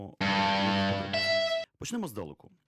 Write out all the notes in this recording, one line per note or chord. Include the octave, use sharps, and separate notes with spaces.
G2
E5